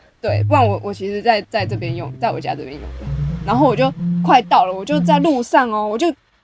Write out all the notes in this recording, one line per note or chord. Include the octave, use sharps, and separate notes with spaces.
G#2
A2
A#2
C3
C3
C#3
D3
E3
D#3
C#3
D3
D#3
E3
F3
F3